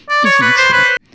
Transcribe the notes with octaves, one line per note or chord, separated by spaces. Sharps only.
D5
C#5
B4
C5
B4